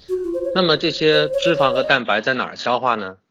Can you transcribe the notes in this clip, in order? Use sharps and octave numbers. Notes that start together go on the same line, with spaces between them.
F#4
F4
C5
C#5
C5
C#5
C#5
C#5
D#5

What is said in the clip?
那么这些脂肪和蛋白在哪儿消化呢？